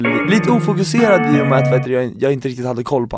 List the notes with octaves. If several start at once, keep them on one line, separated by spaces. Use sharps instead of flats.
D4 G#4 A#4 C#5
D#3 F3
A#3 A4 F#5
C#3 B3 D#5